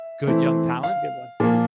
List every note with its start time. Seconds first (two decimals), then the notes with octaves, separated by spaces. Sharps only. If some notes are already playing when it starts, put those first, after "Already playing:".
Already playing: E5
0.27 E3 A3 C4 E4
0.83 F5
1.40 A#2 F3 A#3